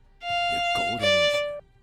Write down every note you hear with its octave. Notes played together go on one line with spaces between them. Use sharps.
F5
D5